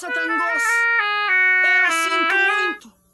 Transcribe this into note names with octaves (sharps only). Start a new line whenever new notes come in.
B4
A4
A#4
A4
A#4
G#4
F#4
F4
E4
E4
G4
G#4